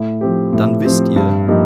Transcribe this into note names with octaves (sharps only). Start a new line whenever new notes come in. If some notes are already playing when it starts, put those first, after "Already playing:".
Already playing: A2
F3 C4 G4
A2
F3 C4 G4
G2
F3 A#3 D#4 G4